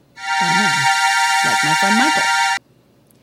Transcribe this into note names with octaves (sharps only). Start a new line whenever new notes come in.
G5 A#5 F6 A6 B6 C#7